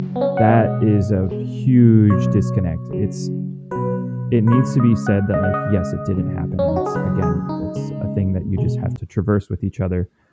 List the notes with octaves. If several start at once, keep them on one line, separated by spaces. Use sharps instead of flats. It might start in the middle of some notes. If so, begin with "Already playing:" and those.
Already playing: C#3 F#3
B3
C#4
F#5
B2 G#3 D#5
B2 G#3
B2 F#3 C#5
C#3 F#3
B2 F#3 B4
B4
C#3 G#3 C#5
D#5
F#5
C#3 G#3 D#5
F#5
D#5
C#3 F#3
C#4
D#4
F#4
G#4
C#3 F#3 B4
G#4
D#4
C#3 G#3
B2 G#3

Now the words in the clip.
that is a huge disconnect. It's it needs to be said that like yes it didn't happen and it's again it's a thing that you just have to traverse with each other